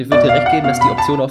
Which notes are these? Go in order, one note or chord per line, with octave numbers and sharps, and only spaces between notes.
B2 D5
F5
F#5
B2 F5
B5
A5